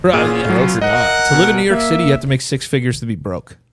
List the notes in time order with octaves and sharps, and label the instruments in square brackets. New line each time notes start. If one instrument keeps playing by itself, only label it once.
[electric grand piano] A#2 G#4 [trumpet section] B3 C#4 F4
[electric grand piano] F#3
[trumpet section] A#4 F#5 [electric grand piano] D#5
[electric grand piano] B2
[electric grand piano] A#3 [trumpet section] E5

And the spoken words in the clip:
Bro, You're just yeah, broke or not? to live in New York City, you have to make six figures to be broke.